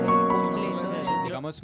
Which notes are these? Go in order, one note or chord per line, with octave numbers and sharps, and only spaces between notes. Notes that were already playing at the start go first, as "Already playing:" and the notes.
Already playing: B2 F#3 A#3 C#4
C#6
B5
A#5